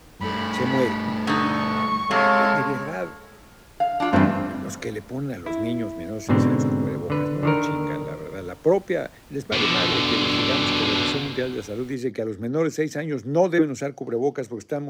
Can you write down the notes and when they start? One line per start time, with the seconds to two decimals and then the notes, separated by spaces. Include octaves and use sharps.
0.21 G2 A3 B5
1.27 D3 D#4 C#6
2.11 C3 G#3 A4 C#5 F5
3.80 F5
4.00 D4 F4
4.13 G2 E3 C4 F4
5.46 E4
6.29 G#2 B2 D3 C4
7.10 D3 B4
7.43 D3 D#3 A#4
9.53 B2 D3